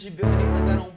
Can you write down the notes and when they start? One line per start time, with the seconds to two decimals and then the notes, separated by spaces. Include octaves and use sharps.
0.23 D2 A2